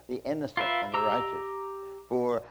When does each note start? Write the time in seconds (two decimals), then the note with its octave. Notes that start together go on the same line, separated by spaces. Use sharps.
0.57 F4 A#4 B4 E5
0.94 G4 A#5 E6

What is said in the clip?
the innocent and the righteous for